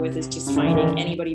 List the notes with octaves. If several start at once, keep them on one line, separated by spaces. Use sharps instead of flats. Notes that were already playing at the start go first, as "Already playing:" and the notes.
Already playing: C3
C#3
D3
E3
D#3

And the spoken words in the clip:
with is just finding anybody